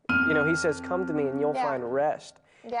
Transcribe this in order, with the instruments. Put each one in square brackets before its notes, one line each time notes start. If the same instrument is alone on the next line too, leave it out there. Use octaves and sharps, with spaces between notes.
[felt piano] F2 [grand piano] F6 D#7